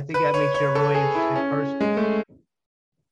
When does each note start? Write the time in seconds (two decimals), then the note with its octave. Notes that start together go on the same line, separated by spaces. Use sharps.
0.14 B4
0.34 C#5
0.54 C#5
0.75 A4
0.95 G#4
1.15 E4
1.36 C#4
1.81 G#3
1.97 A3